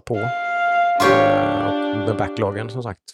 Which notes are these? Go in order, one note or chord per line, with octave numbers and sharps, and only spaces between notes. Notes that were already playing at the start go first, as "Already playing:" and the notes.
F5
D4 F4 G4 C#5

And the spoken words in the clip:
på. Eh, och med backloggen som sagt,